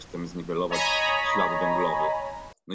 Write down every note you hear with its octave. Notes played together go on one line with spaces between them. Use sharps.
C#5 D#5 G#5 A#5 B5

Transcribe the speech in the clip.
chcemy zniwelować ślad węglowy. No